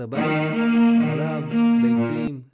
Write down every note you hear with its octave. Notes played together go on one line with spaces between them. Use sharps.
D#3
A#3
D#3
A#3
A#2